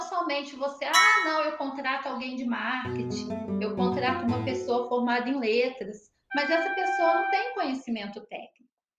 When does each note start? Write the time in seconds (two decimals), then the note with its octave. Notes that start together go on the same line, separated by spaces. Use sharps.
0.94 B5 C#6 E6 A#6 B6 C#7
2.85 B2
3.10 G#3
3.30 A3
3.48 G3
3.77 F#3
3.92 B2
4.08 F4
4.28 A2
4.49 F#4
6.31 G5